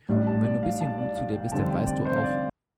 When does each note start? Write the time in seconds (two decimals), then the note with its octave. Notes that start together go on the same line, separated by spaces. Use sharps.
0.09 A1 A2 G3 D4
0.27 A5
0.44 D5
0.63 F5
0.81 A5
0.98 D5
1.16 F5
1.29 F5
1.33 G5
1.52 F1 F2 D3 G3 C4 A5
1.69 G5
1.87 D5
2.05 C5
2.16 F5
2.23 D5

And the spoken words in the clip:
Und wenn du ein bisschen gut zu dir bist, dann weißt du auch,